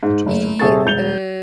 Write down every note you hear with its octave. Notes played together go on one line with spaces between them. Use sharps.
G#2
F#1
D#1 C3 G#4 A4 C#6 A6
E1 G6 F7 G7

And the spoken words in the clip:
Oczywiście, I że tak.